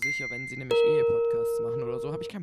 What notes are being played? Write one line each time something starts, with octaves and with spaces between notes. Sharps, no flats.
C7
A#4